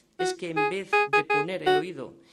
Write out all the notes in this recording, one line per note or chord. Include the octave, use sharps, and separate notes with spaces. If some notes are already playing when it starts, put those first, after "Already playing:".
F#4
G#4
G#4
G#4
G#4
F#4